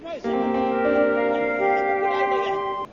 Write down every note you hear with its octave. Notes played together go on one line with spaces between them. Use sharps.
A#3 G4
C4
A#3
C4
A#4
D4
F5
G4
C6
C6